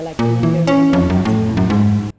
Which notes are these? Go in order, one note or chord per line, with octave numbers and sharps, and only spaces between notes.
A#2
E3
C#4
F2
F#2
A2
F#2
G#2